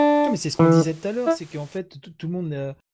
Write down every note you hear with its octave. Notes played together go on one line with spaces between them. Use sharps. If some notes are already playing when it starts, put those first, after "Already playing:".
Already playing: D4
E3
E4